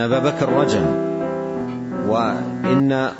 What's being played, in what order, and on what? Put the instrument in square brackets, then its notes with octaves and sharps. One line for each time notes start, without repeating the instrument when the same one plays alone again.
[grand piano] E3
G3 C4 E4
E3
G3 C4 E4
B2
F#3 C4
B2
F#3